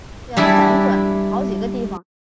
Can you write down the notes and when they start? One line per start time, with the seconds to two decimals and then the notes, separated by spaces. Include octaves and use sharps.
0.37 G3 D4 E4 G#4